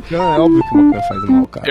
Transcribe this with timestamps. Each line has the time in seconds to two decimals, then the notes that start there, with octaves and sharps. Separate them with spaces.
0.19 A#5
0.37 E4
0.61 A5
0.75 D4
0.92 F5
1.11 E6
1.29 C4